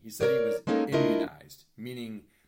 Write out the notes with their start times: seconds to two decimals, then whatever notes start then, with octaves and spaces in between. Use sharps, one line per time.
0.21 A#4 C#5 D5
0.67 G#3 A#3 C#4 D#4 A4 A#4
0.92 A3 D4 E4 F4 A#4 D#5